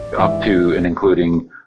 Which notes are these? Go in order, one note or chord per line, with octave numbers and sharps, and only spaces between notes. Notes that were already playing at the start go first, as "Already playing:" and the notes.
Already playing: A1 D5
G#2 E3 E5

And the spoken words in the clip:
up to and including,